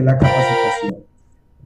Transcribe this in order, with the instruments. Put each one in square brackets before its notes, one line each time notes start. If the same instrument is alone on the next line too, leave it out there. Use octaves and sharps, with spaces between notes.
[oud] F4 C5 D5 [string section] A#4 F5 A#5 [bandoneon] G5 B5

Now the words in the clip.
es la capacitación